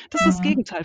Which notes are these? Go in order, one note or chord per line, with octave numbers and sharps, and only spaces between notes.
E5